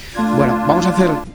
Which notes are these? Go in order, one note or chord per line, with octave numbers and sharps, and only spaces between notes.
A3 D4 F4 G#6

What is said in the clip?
Bueno, vamos a hacer